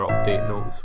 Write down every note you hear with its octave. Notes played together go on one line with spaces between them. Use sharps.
A1 E5
D#5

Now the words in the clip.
update notes,